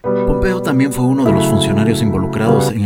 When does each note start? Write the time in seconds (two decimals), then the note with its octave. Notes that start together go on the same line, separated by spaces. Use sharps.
0.04 B2 G3 B3
1.26 C#3 F#3 A3 E4
2.47 C#3 G3 B3 F#4